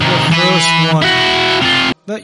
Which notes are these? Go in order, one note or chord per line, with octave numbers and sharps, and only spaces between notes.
C3 D#3
E3 B4
E4 F#4
C3 F4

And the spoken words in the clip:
the first one that